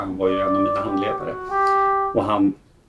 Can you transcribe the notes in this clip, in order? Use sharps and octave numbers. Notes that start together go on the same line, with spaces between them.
D5
G4
F#4
G4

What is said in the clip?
Han var ju en av mina handledare. Och han,